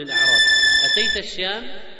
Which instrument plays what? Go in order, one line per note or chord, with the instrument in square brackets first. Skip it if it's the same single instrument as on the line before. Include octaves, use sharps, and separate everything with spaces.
[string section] A6